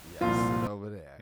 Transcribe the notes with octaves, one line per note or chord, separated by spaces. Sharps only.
C2 A#2 F3 F4